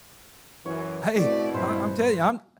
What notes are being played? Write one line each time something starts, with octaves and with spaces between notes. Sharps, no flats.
F#2 E3 C#5
B2 A3 C4 E4 D5
G2 A#2 B4 C5